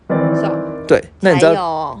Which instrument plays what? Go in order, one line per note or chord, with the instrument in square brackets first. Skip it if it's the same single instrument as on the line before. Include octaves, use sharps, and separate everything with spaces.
[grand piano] D#3 E3 C4 D5 A6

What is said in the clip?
是啊，对，那你知道？